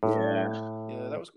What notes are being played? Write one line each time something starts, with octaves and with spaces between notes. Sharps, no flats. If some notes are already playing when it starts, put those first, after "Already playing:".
A2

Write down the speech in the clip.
Yeah, Yeah, that was.